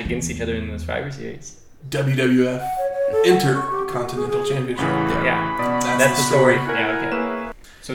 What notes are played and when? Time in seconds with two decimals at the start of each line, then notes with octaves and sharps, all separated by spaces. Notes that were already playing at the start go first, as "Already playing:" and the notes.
0.05 E2
2.60 F#5
2.78 C#5
2.93 C#5
3.12 A4
3.29 F#5
3.42 C#4
3.55 C#6
3.70 G4
3.92 F#4
4.16 G#4
4.29 G#4
4.78 A1 C#3 E3 F#4 B5
5.59 B2 D5 D#6
6.67 E4 A#4 F#5 G#5
7.12 A#3 G#4 B4 C#5 E5 E7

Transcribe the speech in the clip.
against each other in the Survivor Series. WWF Intercontinental Championship. Yeah. Yeah, That's, that's, the story. Yeah, okay. So